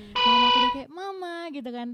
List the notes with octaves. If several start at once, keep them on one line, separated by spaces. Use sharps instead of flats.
A#4 B4